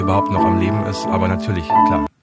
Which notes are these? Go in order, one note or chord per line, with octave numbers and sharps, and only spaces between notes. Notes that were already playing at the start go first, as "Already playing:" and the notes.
Already playing: A3 D4 A4 D5 D6
B5
E3 A3 E4 G4 A5
A3 G4 D5
A5
A3 D4 A4 B5